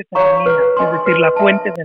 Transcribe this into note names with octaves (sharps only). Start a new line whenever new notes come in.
C#5 F5 A#5 C#6
B4
D#5 G#5 C6
B4
E5 A5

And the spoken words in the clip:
es femenina, es decir, la fuente de